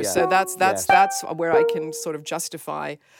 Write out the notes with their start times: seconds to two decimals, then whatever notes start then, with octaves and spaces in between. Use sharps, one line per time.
0.17 F#4
0.90 G5
1.53 A#4